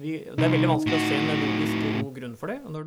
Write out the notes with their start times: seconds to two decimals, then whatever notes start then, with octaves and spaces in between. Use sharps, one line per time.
0.38 C2 D#4
0.87 A2 F#4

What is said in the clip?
vi, det er veldig vanskelig å se en logisk god grunn for det. Og når